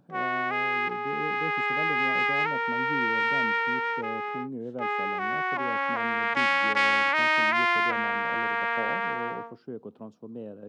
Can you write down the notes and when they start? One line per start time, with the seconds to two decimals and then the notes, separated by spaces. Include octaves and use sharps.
0.12 F#4
0.51 G#4
0.90 G#4
2.46 A#4
4.02 G#4
4.80 G#4
5.19 F#4
5.58 C#4
5.96 A#3
6.35 C#4
6.75 C#4
7.13 D#4
7.52 F4
7.92 A#3